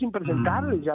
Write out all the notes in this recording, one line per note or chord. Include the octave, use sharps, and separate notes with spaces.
C#3
C3
A#2
F#2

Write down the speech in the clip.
impresentables, ya